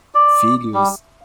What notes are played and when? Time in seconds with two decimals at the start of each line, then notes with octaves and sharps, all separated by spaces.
0.14 D5
0.74 G3